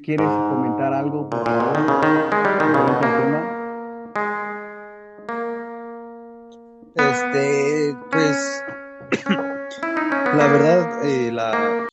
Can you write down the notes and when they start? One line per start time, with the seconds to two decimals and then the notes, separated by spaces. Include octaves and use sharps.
0.18 G#2
1.32 A#2
1.46 A#2
1.60 B2
1.75 D#3
1.88 C#3
2.03 D#3
2.32 G#3
2.45 G3
2.60 D#3
2.74 C#3
2.88 B2
3.03 A#3
4.16 G#3
5.29 A#3
6.99 B3
8.13 C#4
9.26 C#4
9.83 E4
9.97 D#4
10.12 C#4
10.26 B3
10.41 A#3
11.53 A#3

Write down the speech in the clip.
¿quieres comentar algo, por favor, referente al tema? Este, pues, la verdad, eh, la,